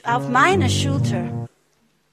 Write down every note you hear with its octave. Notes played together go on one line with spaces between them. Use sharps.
C#3
G1
A#2